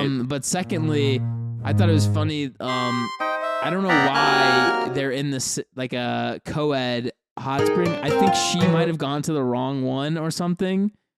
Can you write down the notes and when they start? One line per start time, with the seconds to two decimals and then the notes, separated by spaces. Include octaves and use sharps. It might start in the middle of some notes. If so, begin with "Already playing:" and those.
0.62 A#2
1.62 G#2
2.68 G4 C6
3.20 D#4 C5 G5
3.42 E5
3.89 B3 D5 E5 F#5 G5 A#5
4.14 C3 F#3 A#3 A#4 G#5 F6 F#6
7.59 D#4 G#4 A#4
7.86 D4
8.08 C4 A#4
8.27 F4
8.61 E3 F#3 B4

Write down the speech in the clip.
Um, but secondly, I thought it was funny. Um, I don't know why they're in this like a co-ed hot spring. I think she might have gone to the wrong one or something,